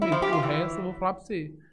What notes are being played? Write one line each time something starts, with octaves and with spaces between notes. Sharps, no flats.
E4
F3
G4
F4
E3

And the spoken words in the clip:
mesmo. Porque o resto eu vou falar pra você.